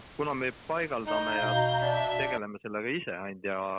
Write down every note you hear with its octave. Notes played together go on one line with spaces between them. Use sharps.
D#4 A#5 G6
B2 F5
D4 E5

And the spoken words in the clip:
kuna me paigaldame ja tegeleme sellega ise ainult ja